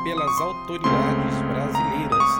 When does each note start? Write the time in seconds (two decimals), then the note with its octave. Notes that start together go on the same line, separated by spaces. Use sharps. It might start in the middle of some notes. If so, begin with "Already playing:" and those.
Already playing: C3 F3 C4 C6
0.18 D#6
0.27 C#6
0.37 C6
0.84 C#2 C#3 A3 C4 C6
1.75 A#5
2.12 D#6
2.20 C#6